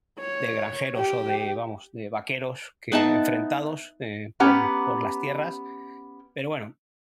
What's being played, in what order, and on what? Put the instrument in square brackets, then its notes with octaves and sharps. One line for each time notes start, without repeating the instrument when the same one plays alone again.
[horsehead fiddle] C#5
G4
[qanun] B3 D#4 E5 A5
[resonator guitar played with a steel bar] B3 C#4 G4 F#5 A#5